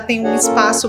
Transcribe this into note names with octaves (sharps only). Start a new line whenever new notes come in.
D4 F#4 G#4 C#5 F#5
A#3 C#4 F4 A4 A#4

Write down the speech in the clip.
tem um espaço